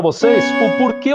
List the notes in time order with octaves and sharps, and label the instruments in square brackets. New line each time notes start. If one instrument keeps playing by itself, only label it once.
[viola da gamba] B3 C#5 [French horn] C#4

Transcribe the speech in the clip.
vocês o porquê